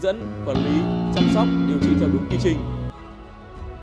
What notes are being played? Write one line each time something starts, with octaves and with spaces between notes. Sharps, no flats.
G#2
A#1
F3 A#3 C4 C#4
F2 G#3 C#4 D4
B1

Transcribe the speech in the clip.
dẫn, quản lý, chăm sóc, điều trị theo đúng quy trình.